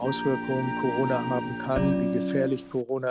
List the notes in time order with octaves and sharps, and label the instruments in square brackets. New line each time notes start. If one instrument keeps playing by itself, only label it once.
[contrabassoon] A#1 [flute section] G4 A#5
[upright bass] D3 F#3 [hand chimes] C#4 F4 D5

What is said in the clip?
Auswirkungen Corona haben kann, wie gefährlich Corona